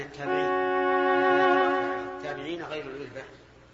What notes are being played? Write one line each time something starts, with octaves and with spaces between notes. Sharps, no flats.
C#4 F#4